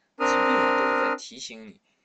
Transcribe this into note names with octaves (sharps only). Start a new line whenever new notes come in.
C4 D4 A#4 D#6 F6